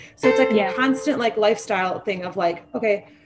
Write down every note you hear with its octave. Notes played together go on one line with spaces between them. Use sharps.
A4 C5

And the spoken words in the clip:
So it's like yeah. a constant like lifestyle thing of like okay